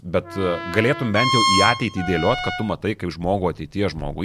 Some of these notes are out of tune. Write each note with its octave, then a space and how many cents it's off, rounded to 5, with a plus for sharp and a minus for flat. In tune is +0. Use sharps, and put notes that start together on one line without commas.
E4 +30
C6 +35
F#5 -30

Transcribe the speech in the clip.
Bet e, galėtum bent jau į ateitį dėliot, kad tu matai kaip žmogų ateities žmogų.